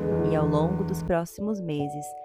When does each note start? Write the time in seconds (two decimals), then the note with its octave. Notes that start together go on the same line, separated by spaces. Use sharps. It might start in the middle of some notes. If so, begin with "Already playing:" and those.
Already playing: E2 D3 G#3 B3
0.11 E2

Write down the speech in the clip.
e ao longo dos próximos meses